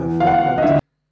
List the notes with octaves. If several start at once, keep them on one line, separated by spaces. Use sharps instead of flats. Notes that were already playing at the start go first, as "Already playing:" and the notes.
Already playing: E2
F5
F#5
D#5
D3 E5